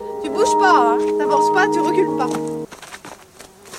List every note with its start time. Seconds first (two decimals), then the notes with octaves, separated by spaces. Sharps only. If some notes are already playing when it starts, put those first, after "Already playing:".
Already playing: G#3 G4 A#4
0.11 C#3
0.23 E4
0.33 G#3 D#4
0.55 C#3
0.77 G#3
0.99 G#3
1.20 D#3 D#4
1.43 D#3
1.64 A#3
1.86 D#3
2.07 G#3 C#4
2.30 G#3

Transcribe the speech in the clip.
Tu bouges pas, hein. T'avances pas, tu recules pas.